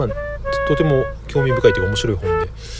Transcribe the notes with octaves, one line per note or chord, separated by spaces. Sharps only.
C#5
D5
C#5
B4
C5
B4
A4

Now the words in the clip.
まあ、とても興味深いというか面白い本で